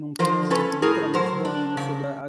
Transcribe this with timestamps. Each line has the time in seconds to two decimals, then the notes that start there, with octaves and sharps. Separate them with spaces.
0.19 F3 A#4 C5
0.50 C#4 A4 B4
0.82 A2 G#4 A#4
1.14 F#3 A#4 C5
1.45 D4
1.77 C#3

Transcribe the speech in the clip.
não tem literalmente domínio sobre a,